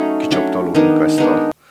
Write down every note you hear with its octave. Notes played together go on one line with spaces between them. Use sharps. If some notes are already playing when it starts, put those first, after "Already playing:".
Already playing: F#3 A3 C#4 D#4
F#3 A3 C#4 D4
D#3 G#3 B3 D4 D#4
D#3 G#3 B3 D4 D#4